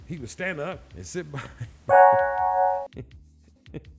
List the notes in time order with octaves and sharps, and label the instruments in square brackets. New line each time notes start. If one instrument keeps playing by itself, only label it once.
[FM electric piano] C#5 F#5 G#5 A#5